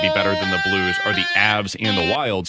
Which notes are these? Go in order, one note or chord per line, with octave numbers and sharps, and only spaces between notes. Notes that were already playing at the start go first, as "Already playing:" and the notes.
Already playing: D#4
G4
F4
C4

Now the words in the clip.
be better than the Blues are the Avs and the Wild.